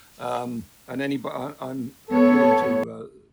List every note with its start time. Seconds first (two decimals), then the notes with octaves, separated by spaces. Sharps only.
2.10 B3 A4 C#5